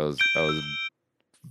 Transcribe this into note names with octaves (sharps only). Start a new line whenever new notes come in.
G6 D7 G7
E6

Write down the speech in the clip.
was I was